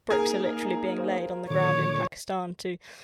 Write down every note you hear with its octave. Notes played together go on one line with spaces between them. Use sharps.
A#3 D#4 G#4 A#4 G#5
C5 F5
A#2 D3 D#3 C#5 D6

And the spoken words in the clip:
Bricks are literally being laid on the ground in Pakistan to